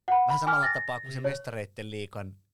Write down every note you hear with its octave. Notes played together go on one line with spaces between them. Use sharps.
F#5 B5
B5
G5 G#5 D6 F6
A6 A#6
C#5